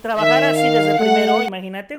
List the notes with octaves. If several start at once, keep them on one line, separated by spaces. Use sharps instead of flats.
D#3 E5
F5
A3 F#5